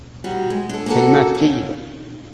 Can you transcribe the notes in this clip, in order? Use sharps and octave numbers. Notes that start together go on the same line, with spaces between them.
D#3 G3 F#4
G#3
D4 A4
A#3 B3 D#4 F#4 A4
C#4 D4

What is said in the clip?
كلمات جيدة.